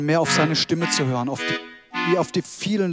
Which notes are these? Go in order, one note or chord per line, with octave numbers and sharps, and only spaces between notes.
C#3 F#3 B3
G#3 B3 D4
B3 E4 G#4 B4 D#5
B3 D4 F4